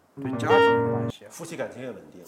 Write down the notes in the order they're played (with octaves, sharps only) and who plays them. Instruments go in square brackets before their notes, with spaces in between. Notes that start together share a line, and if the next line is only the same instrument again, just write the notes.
[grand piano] C#3
C3
A#2
G#2
[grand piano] F#2 [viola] A#4
[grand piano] F#2 A#2
A#2 C#3